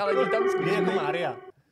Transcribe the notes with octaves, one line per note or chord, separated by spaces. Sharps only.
A4
G4
F#4
G4
F#4